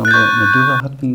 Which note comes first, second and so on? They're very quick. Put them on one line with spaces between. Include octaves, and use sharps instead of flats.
F#6 A6 G6 C#6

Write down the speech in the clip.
genommen eine, eine Dürre hatten.